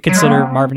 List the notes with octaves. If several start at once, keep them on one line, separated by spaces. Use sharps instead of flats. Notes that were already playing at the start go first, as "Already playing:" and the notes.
F#3
G#3
A#3
C4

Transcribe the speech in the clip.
consider Marvin